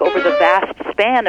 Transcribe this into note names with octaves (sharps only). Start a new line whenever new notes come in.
G#4
C#4
D5